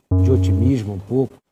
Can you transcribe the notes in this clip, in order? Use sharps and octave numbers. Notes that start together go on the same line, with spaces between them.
F#2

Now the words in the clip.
de otimismo um pouco,